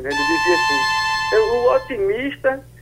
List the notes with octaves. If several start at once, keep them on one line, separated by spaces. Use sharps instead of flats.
A5 C6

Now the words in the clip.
Né? Ele dizia assim, o otimista